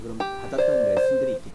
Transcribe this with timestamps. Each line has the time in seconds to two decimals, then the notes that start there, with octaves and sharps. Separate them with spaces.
0.20 G4
0.58 C5 D5
0.97 C5